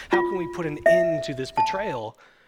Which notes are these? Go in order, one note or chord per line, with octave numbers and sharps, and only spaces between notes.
F4
E5
A5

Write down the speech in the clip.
How can we put an end to this betrayal?